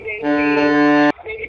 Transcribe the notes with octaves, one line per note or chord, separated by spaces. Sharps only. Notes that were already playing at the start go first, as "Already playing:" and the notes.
D3
D3